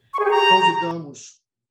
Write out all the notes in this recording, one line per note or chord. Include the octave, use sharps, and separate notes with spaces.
C#6
G#4
G4
A#5